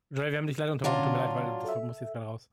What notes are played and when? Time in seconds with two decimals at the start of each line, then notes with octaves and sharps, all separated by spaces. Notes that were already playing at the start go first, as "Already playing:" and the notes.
0.84 D3 F#3 C#4 D4 F4
1.64 A4 E5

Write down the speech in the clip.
Joel, wir haben dich leider unterbrochen, tut mir leid, weil das muss jetzt gerade raus.